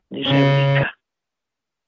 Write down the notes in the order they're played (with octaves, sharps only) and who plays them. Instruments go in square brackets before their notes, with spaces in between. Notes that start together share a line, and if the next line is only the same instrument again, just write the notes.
[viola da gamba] C#3